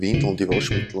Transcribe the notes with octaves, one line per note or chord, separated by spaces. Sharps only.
C#3 E3
A#2 C#3
G#2 B2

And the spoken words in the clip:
Windeln, die Waschmittel